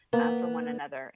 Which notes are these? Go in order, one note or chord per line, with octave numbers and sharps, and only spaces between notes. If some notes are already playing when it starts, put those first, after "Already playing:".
A#3 B3